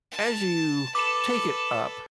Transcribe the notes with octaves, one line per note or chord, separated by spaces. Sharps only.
A5
A4 B4 D6 E7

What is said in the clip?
as you take it up,